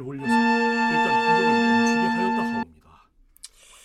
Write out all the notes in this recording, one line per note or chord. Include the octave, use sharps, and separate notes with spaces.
A#3 A5